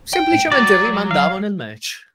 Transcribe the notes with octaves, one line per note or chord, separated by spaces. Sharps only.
G5
F#3 D5
F5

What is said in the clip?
Semplicemente rimandavano il match.